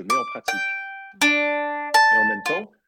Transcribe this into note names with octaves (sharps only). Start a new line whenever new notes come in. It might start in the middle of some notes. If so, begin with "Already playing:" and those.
D6
G5
D4
A5
F4